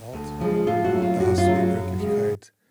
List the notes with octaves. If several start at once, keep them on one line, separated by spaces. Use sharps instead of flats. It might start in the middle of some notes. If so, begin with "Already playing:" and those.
D2
C#3 F3 G#3
A2 F4
F#4
F#3 A3 C#4
F4
F#2 F#4
F4
C#3 F#3 A3 C#4
F#4
F#2
C#3 G#3